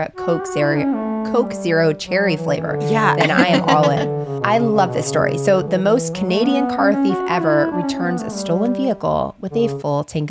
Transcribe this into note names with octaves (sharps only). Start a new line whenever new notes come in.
F#4
G4
F#4
E4
C#4
A3
A3
G3
F#3
E3
E3
D3
D3
F#3
E3
E3
D3
C#3
B2
C#3
C#3
B2
C#3
D3
E3
E3
F#3
A3
B3
C#4
C#4
F#4
F#4
E4
D4
C#4
C#4
B3
A3
G3
D3
C#3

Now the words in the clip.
a Coke Zero Coke Zero cherry flavor. Yeah, then I am all in. I love this story. So, the most Canadian car thief ever returns a stolen vehicle with a full tank